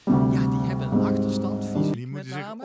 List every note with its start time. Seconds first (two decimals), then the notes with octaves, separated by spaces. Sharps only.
0.07 D2 C3 G3
0.92 G#2 G3 C4
1.75 D#3 G3 D4